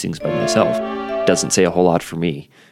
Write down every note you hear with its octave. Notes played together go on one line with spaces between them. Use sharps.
A3 D4 F4 C#5 D5
E5
E5
C#4 G4 D5
E5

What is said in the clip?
things by myself. Doesn't say a whole lot for me,